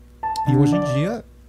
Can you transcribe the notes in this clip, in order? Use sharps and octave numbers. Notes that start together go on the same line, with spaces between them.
A5
D3
D5